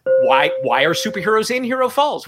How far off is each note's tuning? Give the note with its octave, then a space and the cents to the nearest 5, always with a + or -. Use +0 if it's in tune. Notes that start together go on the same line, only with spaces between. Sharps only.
C5 +10